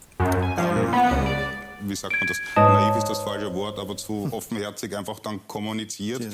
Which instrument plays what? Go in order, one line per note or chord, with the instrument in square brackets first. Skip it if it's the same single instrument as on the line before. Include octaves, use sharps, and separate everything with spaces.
[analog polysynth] F#2
G#5
F3
A#2
B3
C#2
D5
[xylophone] G#6 D7
[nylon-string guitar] G#2 B4 C#5 [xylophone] D#5 A5 D#6